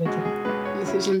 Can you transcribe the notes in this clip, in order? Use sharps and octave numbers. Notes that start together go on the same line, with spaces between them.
C#2 B2 G#3 F#4
G#4
C#2 B2 G#3 B4
C#5
C#3 F#3 C#4 E4